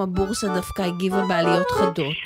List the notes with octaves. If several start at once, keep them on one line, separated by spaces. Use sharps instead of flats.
D4 G#4 E6
F#6
E6
D4 F#4 A4 D6
D4 F#4 A4
B3 F#4 A4 C#6
B5
E5
B3 F#4 A4 D5
C#5
B4
C#4 G#4 A4